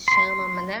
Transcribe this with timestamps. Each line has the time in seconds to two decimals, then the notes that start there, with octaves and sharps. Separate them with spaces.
0.08 C6